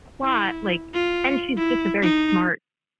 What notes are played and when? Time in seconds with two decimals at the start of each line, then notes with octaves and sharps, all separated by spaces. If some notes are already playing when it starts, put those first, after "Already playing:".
0.23 E4
0.94 F4
1.57 E4
2.02 D#4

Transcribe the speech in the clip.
plot. Like, and she's just a very smart